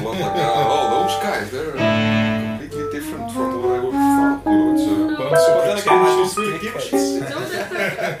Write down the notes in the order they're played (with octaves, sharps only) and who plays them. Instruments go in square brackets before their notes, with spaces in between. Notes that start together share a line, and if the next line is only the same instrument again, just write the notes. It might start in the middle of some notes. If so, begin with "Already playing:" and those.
[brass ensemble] A4 D5 G5
[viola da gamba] A2 D3 E4
[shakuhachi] A4
D#4
A#3
C4
F#4
C#4
[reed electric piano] D#4 G#5
B4 E5 G6
F#4 G5 A5 B5 D6
D#6
C#4 G4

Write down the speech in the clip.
lot like, uh, oh, those guys, they're uh, completely different from what I would have thought. You know, it's. Uh, No, Bunch of but- But then again, I don't really give a shit. No, the,